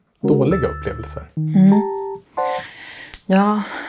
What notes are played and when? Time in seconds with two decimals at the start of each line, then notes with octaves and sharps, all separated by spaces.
0.23 C#3 G#3 C#4 F#4 A#4
0.50 D2 E6 A6
1.37 D#3
1.72 G4 A5 A#5
2.37 C5 D5 F#5 A5 C6